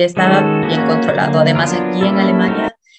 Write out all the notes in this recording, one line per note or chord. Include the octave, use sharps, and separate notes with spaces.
D#3 G#3 C#4 F#4 A4
A#3 C#4 F#4
D3 F#3 A#3
F#3 B3 D4 F4 A#4
G3 A#3 C#4 E4 A4
A3 C4 D#4 F#4 A#4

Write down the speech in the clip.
está bien controlado. Además, aquí en Alemania,